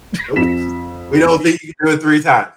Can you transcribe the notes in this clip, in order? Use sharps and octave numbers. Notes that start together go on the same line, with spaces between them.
F2 B6 E7